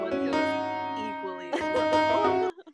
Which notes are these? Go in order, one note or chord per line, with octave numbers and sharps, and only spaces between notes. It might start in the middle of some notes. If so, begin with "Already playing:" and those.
Already playing: E4 F#4
C#4
D#4
D#4
D#4
D#4
E4
F#4